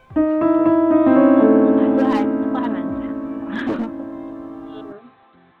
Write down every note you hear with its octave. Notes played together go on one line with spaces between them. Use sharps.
D#4
E4
E4
D#4
C4
C#4
A3